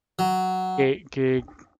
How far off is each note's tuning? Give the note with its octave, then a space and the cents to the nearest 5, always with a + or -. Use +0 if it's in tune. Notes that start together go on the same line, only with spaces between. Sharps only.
F#3 +5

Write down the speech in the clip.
que, que,